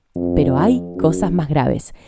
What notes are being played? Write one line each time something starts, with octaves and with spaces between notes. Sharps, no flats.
F2
F#2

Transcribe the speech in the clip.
Pero hay cosas más graves.